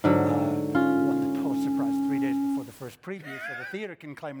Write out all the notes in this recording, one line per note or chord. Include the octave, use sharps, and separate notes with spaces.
G#2 D3 F#3
C#4 F4